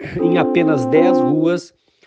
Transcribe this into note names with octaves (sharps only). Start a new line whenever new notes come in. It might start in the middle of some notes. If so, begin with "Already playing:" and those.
C4 D4 F4 A4
C4
C4 D4 F4 C5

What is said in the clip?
em apenas 10 ruas,